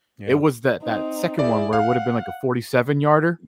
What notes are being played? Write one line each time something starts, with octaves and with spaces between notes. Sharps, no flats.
C4 D#4
E4 G#4 D5
F5 F#5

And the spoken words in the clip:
Yeah. It was that that second one where it would have been like a 47 yarder.